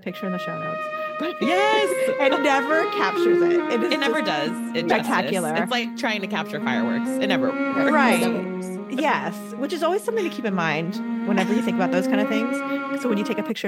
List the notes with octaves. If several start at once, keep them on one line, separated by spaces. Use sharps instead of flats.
D#5
C#5
C5
A#4
G#4
F4
D#4
A#3
A#3
G#3
A#3
C4
C#4
A#3
F#3
G#3
G#3
G#3
A#3
C4
C#4
D#4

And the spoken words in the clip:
picture in the show notes. But Yes. it never captures it. It, is it never does. It spectacular. It's like trying to capture fireworks. It never works. Right. It never works. Yes, which is always something to keep in mind whenever you think about those kind of things. So when you take a picture